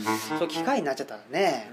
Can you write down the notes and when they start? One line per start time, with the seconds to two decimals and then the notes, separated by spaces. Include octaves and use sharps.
0.06 A2
0.30 D#3
0.55 E3